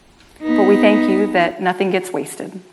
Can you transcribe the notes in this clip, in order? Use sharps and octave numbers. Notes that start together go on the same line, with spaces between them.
B3 D#4